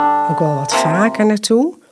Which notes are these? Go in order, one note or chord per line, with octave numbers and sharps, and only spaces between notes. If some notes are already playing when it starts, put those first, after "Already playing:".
Already playing: D3 G3 D4
C3 F3 A#3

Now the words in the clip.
ook wel wat vaker naartoe.